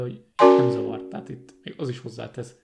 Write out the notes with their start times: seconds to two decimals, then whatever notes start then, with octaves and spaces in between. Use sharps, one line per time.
0.39 C#4 F#4 A#4 D5 G#5 C6